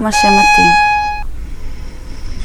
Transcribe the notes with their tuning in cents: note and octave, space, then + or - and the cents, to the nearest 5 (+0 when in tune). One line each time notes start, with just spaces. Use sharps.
G#5 +10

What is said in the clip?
מה שמתאים.